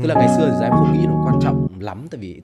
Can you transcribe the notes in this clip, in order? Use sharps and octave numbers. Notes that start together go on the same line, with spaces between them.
B2 F#3 C#4 D#5 G#5
D#2 D#3 F#3 G#5 C#6
D#2 C#3 F#3 C#4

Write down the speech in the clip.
tức là ngày xưa thì ra em không nghĩ nó quan trọng lắm tại vì